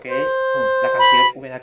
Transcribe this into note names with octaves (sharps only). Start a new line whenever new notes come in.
C5
B5